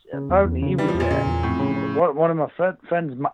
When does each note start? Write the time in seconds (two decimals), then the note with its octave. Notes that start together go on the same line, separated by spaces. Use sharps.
0.13 C#3
0.29 E2
0.45 E2
0.62 C#3
0.78 E3 G3
0.88 F3
0.94 E2
1.00 A#2
1.11 A#2 C#3
1.27 E2
1.43 F2 A2
1.60 C#3
1.76 C#3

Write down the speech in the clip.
apparently he was uh, one, one of my friend, friends.